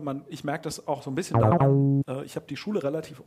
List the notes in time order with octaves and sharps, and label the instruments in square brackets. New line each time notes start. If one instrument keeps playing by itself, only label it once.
[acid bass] A#2
A2
F3
C#3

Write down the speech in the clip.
Man, ich merke das auch so ein bisschen daran, äh, ich habe die Schule relativ